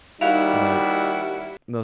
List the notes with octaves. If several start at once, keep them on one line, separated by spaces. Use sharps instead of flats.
D#2 G3 D#4 E4 F#4 E5 F5